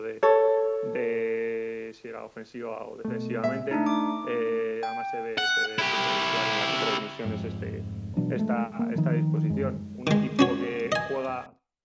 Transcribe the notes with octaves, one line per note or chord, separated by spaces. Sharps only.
A4 C#5
B2 A3
A#2 G#3 E5
A3 D4 D#4
D6
G5
F#5
E4 G4
F1 G#2
B2 E3 F#3 D4
G#3 A3
A#3
D#3 F3
G1 F#2 G#3
D#3 G#3
C#4 F#4 C#5
D#5 G#5